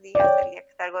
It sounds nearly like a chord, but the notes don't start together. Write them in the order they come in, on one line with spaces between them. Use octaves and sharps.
D5 G5 C#5